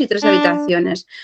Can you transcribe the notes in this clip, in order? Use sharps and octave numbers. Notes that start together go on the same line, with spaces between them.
D4